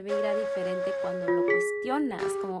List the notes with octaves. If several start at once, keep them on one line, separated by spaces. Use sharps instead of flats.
C#5
F4
G#4 B6
G4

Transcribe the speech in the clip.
verá diferente cuando lo cuestionas, como